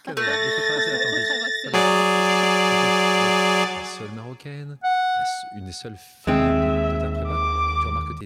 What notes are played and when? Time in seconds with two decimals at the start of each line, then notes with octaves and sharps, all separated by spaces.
0.17 A3 A6 A#6
1.73 F#3 G#4 D5
4.83 F#5
6.27 D#2 D#3 G#3 C4 E5
7.28 D6